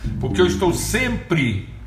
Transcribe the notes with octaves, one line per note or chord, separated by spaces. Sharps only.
G1 C2 A2
E2 G#2 G3 D4
A#1 B2
G#1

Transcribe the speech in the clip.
porque eu estou sempre